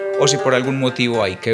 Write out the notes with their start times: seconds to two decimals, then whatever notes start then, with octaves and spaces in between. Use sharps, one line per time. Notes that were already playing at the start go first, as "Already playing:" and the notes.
Already playing: G3
0.14 G4
0.39 G#3
0.64 F3
0.89 F3
1.14 F3